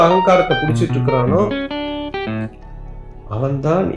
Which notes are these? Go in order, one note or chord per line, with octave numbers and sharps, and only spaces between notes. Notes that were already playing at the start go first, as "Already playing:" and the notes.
A#5
F#5
G5
A#2
B2
A#4
G2
A2
C#4
D4
G4
A2